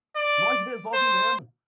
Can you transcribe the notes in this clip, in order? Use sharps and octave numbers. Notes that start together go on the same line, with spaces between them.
D5
C5